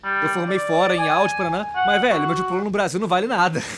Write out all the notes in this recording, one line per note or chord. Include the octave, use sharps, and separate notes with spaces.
G3
D5
G#5
F#5
F#4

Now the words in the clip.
Eu formei fora em áudio, Paraná, mas, velho, meu diploma no Brasil não vale nada.